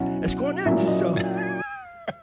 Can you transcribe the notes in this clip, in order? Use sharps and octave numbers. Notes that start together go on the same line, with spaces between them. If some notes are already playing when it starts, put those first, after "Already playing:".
Already playing: B2 F#3 C#4 E4 F#5
A#2 F#3 C#4 E4 E5
D#5